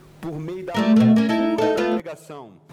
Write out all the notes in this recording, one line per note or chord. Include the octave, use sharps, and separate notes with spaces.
G3 A3 A#4
B2 A3
A#3 C#4
D#4 E4 A4
D#4 A4
A3 B3 F4